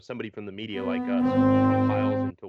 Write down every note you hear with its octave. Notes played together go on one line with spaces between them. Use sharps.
B3
G#1 C4